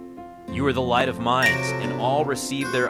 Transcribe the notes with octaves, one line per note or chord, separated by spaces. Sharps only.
C3 F#3 E5 A#6 D7
F#4 C5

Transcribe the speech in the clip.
You are the light of minds, and all receive their